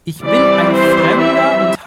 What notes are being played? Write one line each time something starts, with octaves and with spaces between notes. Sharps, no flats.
E3 G3 C4 D5
C5
E5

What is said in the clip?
ich bin ein Fremder und